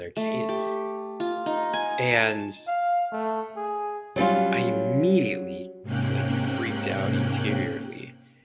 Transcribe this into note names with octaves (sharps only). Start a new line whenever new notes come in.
A3
G4
F4
D#4
G#5
A5
F5
A3
G#4
F#3 G3 C#4 F4
G#2 C3 A#3 C#4 G5 F#6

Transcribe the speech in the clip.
their kids. And I immediately like freaked out interiorly